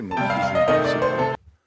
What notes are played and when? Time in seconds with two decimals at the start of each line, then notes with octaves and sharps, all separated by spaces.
0.11 A5
0.17 C3 G3 G5
0.30 F5
0.43 F5
0.55 D#5
0.68 C3 D#3 A3 D#5
0.85 D5
1.02 C5
1.18 C3 A4